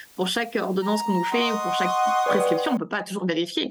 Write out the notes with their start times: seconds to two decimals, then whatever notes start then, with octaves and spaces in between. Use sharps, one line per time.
0.82 A#5
1.32 D#5 F#5 C6 C#6
2.26 B4 D5 G5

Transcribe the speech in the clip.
pour chaque ordonnance qu'on nous fait ou pour chaque prescription, on peut pas toujours vérifier.